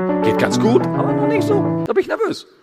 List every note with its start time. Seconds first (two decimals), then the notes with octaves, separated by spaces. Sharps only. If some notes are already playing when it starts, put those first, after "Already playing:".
Already playing: F#3
0.09 D4
0.22 A4
0.37 G3
0.52 B2
0.66 B2
0.80 E3
0.94 C#3
1.08 D4
1.23 D4
1.36 A2
1.51 E3
1.65 E3